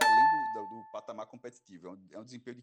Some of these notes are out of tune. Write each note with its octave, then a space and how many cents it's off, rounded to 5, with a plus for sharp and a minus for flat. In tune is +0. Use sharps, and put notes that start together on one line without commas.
A5 -5